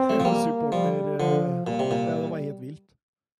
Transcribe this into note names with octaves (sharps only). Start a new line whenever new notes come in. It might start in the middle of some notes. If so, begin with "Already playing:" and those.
Already playing: C4
A3
F3
G3 A#3
F3 G3
D3 F3
A#2 G3
C3
A#2